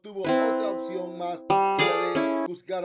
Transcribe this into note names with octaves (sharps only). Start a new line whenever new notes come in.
C4 E4 B4
G3
G#4 A4 D5 F5
C#4 E4